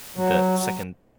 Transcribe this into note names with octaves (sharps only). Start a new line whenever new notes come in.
F#3